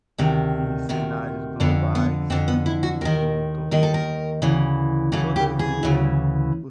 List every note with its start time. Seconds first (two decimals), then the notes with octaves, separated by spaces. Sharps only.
0.18 D2 C3 D#3
0.89 D2 C3 D#3
1.60 F2 D3 B3
1.95 B3
2.30 F2 D3 C4
2.48 B3
2.66 E4
2.83 F#4
3.01 D#2 D#3 A#4
3.71 D#2 D#3 A#4
3.83 A4
3.94 A#4
4.42 D2 C#3 E3
5.12 D2 C#3 E3 A4
5.36 G4
5.59 G#4
5.83 D2 C#3 E3